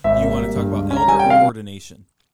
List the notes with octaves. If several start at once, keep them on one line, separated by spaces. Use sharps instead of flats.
G#1 E5
A#3
G3
G2
C#2
C#4
A#5
G3 G#5
C3 G5
F5